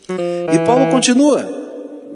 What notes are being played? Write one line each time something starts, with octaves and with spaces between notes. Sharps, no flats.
F#3
F3
E3
E3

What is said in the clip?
E Paulo continua.